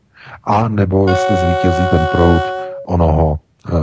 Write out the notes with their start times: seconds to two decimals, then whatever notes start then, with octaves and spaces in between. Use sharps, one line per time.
1.08 F#4 C#5